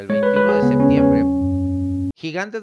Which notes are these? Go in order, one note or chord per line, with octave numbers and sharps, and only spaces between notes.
G#3 C#5
B4
G#3 B4
G#4
C#3 B3
C#4
E2
C#4
F#3
F#2